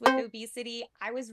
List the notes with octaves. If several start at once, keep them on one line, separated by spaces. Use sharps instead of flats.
C4 C5